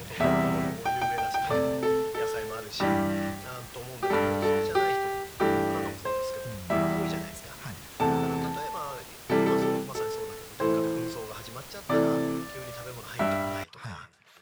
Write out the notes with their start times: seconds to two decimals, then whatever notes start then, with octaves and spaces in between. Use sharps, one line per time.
0.20 E2 C3 G3 E5
0.85 G5
1.02 G5
1.18 G5
1.34 G5
1.50 C3 A3 D5
1.83 A4
2.15 A4
2.80 G2 E3 G3 G4
4.03 G4
4.10 G2 G3 A4
4.42 A4
4.75 G4
5.40 G2 E3 A3 G4
6.05 C5
6.70 E2 E3 G3 E5
8.00 E2 C3 A3 A5
9.29 C3 E3 G3 A4
9.46 A4
9.62 A4
9.95 A4
10.60 A2 E3 A3 C5
11.89 C3 E3 A3 D5
13.19 G2 G3 E5